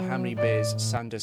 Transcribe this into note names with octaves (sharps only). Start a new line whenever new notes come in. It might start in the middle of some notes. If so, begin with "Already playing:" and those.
Already playing: F#3
A2 D5